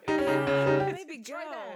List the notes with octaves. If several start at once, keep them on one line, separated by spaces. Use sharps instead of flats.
G3 D#4
C#4
C#3 D#4
C#3
G3 D#4
G4